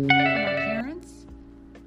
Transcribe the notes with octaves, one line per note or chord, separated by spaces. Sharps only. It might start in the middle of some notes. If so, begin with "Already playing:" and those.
Already playing: C#3
F#5
D5
E5
D5
D5
E5